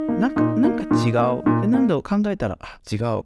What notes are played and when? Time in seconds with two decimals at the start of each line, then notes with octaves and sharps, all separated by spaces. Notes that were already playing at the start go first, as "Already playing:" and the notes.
Already playing: D#4
0.09 A#3
0.36 A#2 D#4
0.64 A#3
0.91 A#2
1.19 A#3
1.46 A#2
1.74 A#3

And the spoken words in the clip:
なんか、なんか違う？で、なんだろう考えたら、あ、違う。